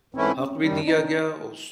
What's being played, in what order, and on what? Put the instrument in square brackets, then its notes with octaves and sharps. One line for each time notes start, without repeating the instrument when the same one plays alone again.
[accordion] G#2 E3 A3 C#4 E4 [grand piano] C4
[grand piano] C#4
[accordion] F#2 D#3 G3 [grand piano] D4
[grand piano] D#4
D4